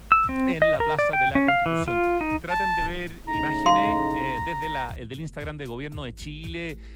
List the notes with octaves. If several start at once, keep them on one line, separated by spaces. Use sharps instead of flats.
E6
C4
D#5
A#4
D5
G5
C#4
F5
E3
F4
D#4
A5
A2 C#3 D#4 A#5
F5 C6